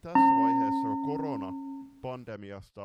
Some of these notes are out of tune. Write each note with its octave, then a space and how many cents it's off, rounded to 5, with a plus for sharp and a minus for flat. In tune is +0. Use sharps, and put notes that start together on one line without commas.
C#4 -20 A#5 -40